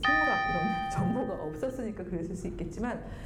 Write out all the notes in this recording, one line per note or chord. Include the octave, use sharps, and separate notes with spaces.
G5 D#6 A6 A#6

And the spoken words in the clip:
생물학 이런 정보가 없었으니까 그랬을 수 있겠지만